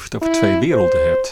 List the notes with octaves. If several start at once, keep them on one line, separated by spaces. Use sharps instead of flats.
E4
C5